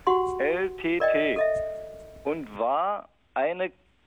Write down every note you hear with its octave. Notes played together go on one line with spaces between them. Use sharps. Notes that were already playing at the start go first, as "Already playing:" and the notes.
F#4 G4 F#5 C6
A#4 D5 D#5 G5
A4 D#5 E5